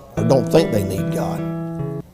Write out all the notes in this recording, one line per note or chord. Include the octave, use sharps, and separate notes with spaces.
E3
G3
E3
E3
C#3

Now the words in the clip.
or don't think they need God.